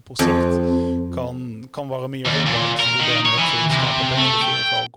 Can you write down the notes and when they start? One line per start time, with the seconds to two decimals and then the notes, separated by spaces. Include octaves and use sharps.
0.19 F2
2.25 D#2
2.46 A#2
2.80 A#4
2.99 D#3
3.26 C#5
3.38 E3
3.72 C3
4.17 A3
4.41 G5